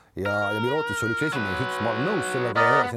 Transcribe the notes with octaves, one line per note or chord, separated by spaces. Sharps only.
A#4
F#3 B4
B3 A#4 D5 D#5